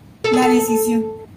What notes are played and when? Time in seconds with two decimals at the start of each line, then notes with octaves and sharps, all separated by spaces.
0.24 A4
0.33 G#4
0.42 A4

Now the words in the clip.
la decisión.